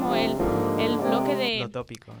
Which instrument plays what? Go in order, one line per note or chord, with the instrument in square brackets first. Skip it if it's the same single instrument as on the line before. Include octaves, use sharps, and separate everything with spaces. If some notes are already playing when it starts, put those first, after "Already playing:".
Already playing: [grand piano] F3 G#3 D4 F4
[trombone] C3
[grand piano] G#2 F3 A#3 D#4 G4 [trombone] D3
[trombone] C3 [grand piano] G#3 C4 G4 D5